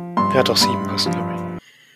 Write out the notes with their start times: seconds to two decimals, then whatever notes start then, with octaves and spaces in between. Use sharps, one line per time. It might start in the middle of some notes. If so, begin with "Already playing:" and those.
Already playing: F3
0.17 G2 C6
0.61 G2 B5
1.06 F3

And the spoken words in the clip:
Ja, doch sieben passt, glaube ich.